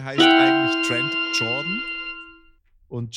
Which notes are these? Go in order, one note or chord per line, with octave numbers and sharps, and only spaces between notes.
E4 F#5 G5 C6 F6